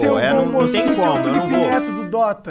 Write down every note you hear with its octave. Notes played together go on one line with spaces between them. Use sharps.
A3
A#3
B3
E4
D#4
E4
F4
E4
D4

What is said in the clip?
ser o é, não- não tem mocinho, como, eu não vou- Neto do Dota?